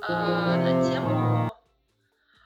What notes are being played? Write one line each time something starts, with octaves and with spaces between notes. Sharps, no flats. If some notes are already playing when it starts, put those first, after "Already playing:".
Already playing: G#4
F3
A#2
F3
C3 F3
C4
F3
A#2 D#3
A#2